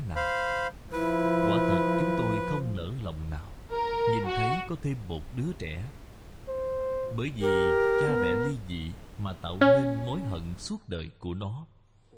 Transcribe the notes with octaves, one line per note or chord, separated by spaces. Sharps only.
C5 F5 B5
F3 E4 B4
A#4
F#4
C5
G4 A#4
B3
C#4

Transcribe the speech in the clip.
nào? Quả thật chúng tôi không nỡ lòng nào Nhìn thấy có thêm một đứa trẻ. Bởi vì cha mẹ ly dị Mà tạo nên mối hận suốt đời của nó.